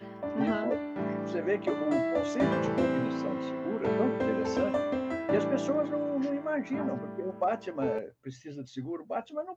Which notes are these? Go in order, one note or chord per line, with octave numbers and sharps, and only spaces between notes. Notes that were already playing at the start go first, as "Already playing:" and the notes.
Already playing: A2 G3
D4 D5
G5
E4 E5
D4 D5
A2 E3 G3
D4 D5
E4 E5
D4 D5
A2 E3 G3 D5
C5
A4
C4 C5
A2 G3 A3 A4
C4 C5
A4
C4 C5
D4 D5
C4 C5
E4 E5
A2 E3 G3 D4 D5
A2 G3
A3 A4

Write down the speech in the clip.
Uhum. E você vê que o conceito de cognição de seguro é tão interessante que as pessoas não, não, imaginam, porque o Batman precisa de seguro, o Batman não